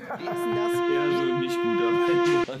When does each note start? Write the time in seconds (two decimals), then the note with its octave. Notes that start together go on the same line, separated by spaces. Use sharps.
0.22 F4
1.52 F4